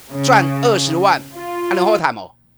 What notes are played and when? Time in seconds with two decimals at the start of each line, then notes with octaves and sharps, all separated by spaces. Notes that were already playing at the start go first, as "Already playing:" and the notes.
0.12 C#3
1.36 F4